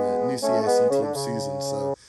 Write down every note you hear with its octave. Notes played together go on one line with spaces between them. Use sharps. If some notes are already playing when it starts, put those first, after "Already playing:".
Already playing: G#3 B3
A3 C#4
A3
G#3 B3
C#3
D3
C#3